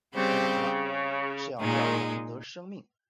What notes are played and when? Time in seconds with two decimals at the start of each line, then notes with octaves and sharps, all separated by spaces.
0.14 C#3 G3 C4 G4 C5
1.60 A#2 D#3 G#3 D#4
1.72 C#3
1.82 D#3